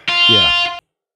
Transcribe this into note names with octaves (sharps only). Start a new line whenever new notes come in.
F4